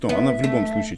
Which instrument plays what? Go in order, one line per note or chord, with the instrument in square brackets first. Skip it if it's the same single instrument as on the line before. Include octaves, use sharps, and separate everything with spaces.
[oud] B3 [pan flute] E5
[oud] A3